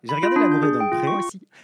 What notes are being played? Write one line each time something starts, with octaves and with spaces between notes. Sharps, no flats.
B5
F4
D4
G6
G#4
G5
F4
C#6